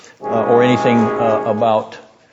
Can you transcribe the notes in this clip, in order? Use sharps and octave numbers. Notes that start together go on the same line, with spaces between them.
G#1 C3 G#3 C#4 G#4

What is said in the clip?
uh, or anything uh, about